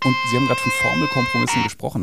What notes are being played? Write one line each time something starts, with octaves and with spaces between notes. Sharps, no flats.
C5
F#4 A#4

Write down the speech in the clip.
Und Sie haben gerade von Formelkompromissen gesprochen.